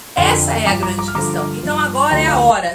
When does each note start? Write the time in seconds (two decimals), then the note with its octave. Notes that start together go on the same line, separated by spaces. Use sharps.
0.17 F2 D3 F3 G5 C6
0.66 G2 F3 A#5 D6
0.83 A#5 D6
0.98 A#5 D6
1.08 F6
1.15 G2 D3 F3 A#5 D6
1.63 G2 F3
2.11 D2 D3 F3 G5 C6
2.28 F5 A#5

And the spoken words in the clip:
Essa é a grande questão. Então agora é a hora.